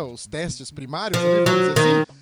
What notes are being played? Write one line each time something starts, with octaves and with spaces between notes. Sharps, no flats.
F3
F#3
D#3